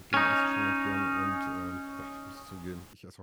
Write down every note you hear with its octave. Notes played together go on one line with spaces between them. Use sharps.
C#4 D#4